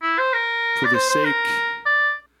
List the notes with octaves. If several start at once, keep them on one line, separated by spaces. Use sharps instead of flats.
E4
C5
A#4
D5
C5
C5
A#4
D5